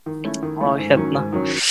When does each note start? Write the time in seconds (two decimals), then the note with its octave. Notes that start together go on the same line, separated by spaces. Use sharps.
0.06 D#3
0.24 A3 C#4 E4
0.42 D#3
0.61 A3 C#4 E4
0.79 G#2
0.97 D#3 F#3 C#4
1.14 G#2
1.33 D#3 F#3 C#4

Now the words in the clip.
Og hérna